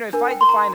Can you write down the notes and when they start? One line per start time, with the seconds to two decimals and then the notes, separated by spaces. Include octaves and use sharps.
0.13 D4 A#4
0.31 G5
0.41 C6
0.49 A#5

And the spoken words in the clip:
know, if I define